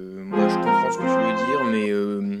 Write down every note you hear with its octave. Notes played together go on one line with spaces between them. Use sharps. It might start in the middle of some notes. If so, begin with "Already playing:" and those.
F3 G#3 C4 G#4
A#4
F3 C4 C5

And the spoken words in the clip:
moi je comprends ce que tu veux dire, mais euh,